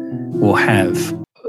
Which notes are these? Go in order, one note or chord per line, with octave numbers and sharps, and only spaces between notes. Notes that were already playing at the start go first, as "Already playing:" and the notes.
Already playing: C4 E4
B2
E3 F4
C#4
G#2
E3
E4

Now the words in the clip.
will have,